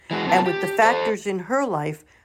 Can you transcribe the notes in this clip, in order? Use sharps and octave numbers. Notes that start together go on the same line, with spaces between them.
E3 G#3 F#4
F#2 C3 A3 B3 F4 A5
G4
A4 C5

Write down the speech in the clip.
And with the factors in her life,